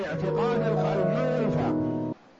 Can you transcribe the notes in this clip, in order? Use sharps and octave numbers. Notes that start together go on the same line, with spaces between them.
C#5
D#3 B4
F#4 A#4
G#3
D#3 C#5 E5
D#3 D#5 F#5
D#3 C#5 E5
B3
B3 G#4 B4
A#2 D#4 F#4
A#2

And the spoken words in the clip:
اعتقاد القلب ما ينفع.